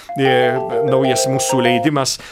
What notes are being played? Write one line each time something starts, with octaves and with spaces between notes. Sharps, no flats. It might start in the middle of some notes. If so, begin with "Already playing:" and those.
F5
A4 G5
E5 G5
G4 A5
A#4 F5
C5
E5 G5
C5
G5
C5 A#5
F5